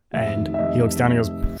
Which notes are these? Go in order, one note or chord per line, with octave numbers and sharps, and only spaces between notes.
F1 E5
D#3
E5
F1 D#5